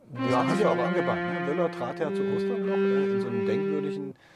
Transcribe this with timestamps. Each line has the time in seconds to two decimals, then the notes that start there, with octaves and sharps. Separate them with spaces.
0.17 C4
0.48 F3
2.01 G3
2.64 G3
3.26 G3